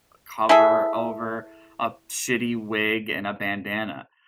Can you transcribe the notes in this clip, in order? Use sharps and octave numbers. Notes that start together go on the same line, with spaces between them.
E4 G#4 A4 E5